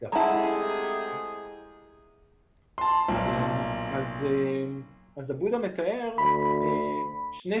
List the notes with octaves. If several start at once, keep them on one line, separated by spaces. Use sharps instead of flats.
C3 G#3 A3 E4 G#4 F#5 A5 A#5
A5 C6
B1 A#2
D2 B5